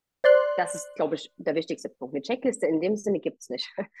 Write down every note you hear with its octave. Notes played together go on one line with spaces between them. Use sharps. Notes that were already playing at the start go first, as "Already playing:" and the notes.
C5 D5 C6 F#6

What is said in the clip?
Das ist, glaube ich, der wichtigste Punkt. Eine Checkliste in dem Sinne gibt es nicht.